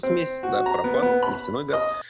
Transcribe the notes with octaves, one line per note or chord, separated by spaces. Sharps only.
C4
F#4
A#5
B3
B3
B5
D#5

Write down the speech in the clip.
смесь, да, пропан, нефтяной газ,